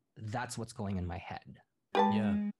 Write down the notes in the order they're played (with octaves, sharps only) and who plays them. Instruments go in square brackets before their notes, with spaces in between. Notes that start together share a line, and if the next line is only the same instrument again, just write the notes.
[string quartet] G#3 [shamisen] G4 B4 A5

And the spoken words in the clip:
that's what's going in my head. Yeah.